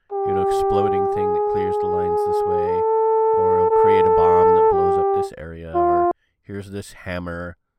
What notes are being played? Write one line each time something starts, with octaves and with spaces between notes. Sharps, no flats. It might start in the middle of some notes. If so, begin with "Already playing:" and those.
G4
G#4
A4
A4
G4
F4